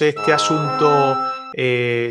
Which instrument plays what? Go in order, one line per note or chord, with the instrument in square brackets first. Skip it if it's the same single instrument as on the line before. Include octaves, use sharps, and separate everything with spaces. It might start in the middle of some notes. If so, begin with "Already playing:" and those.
[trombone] G#2 [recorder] E6
[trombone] C4